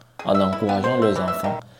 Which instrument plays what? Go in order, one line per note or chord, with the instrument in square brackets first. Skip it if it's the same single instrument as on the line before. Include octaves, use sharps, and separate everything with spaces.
[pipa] G#4
E5
E4
B3
C5
E5
E3
E5
D#3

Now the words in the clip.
en encourageant leurs enfants